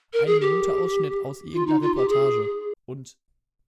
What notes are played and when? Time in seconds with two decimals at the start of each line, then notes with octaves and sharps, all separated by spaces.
0.13 A#4
0.27 G#4
0.41 G4
1.54 F4
1.67 D#4
1.82 F4
1.96 G4
2.09 G#4